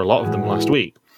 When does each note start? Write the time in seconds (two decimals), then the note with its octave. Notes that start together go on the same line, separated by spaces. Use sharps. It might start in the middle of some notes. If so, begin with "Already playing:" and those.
0.18 F#4
0.23 A2 E3 G#3 G#4
0.44 E4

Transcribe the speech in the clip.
a lot of them last week.